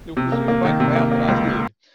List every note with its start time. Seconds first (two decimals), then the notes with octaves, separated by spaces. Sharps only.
0.17 C3
0.32 A#3
0.48 A#3
0.65 D#3
0.80 C3
0.96 A#3
1.12 A#3
1.28 C#2